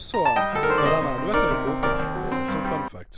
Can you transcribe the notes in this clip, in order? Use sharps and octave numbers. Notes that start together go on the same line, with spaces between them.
A#5
A5
G3 D#5 G5
D2 A4
A#4
D#3 C5
D5
C3 C5 D#5
C3
C4
D#4 A#4 D5
C3
C4
D#2 A#4 D5
D#2
F#3
C4
G2
G3